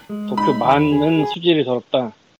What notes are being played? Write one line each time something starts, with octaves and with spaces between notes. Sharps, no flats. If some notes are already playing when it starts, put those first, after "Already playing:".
G#3
D#4 B5
D#2
G#4
G#4